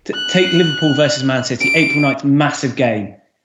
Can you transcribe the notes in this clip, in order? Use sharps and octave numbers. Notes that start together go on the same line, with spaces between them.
F#6
D7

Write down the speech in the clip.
Take Liverpool versus Man City, April 9th, massive game